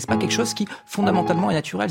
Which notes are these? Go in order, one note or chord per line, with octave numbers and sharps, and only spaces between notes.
A2 E3 G#3 G#5
A2 E3 G#3 F#5
G#5
G#5
A5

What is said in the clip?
C'est pas quelque chose qui fondamentalement est naturel.